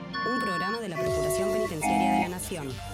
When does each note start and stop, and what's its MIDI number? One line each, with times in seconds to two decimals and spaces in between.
0.14 0.74 85
0.14 0.74 90
0.14 0.74 93
0.96 1.64 66
0.96 1.64 76
1.83 2.21 56
1.83 2.21 60
1.83 2.21 63
1.83 2.21 77
1.83 2.21 78
1.83 2.21 80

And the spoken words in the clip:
Un programa de la Procuración Penitenciaria de la Nación.